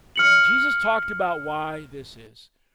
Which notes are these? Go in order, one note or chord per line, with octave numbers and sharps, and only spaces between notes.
F6 C#7 F#7